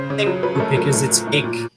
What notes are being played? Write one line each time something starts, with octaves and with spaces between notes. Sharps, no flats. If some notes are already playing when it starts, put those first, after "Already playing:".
Already playing: C#3 C5
C#3
F#3
F#3 B4
A4
A3 A#4
F#3 A#4
A2
F3
A2
A#2